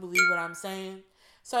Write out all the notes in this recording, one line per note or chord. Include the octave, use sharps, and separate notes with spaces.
F6 C#7 D7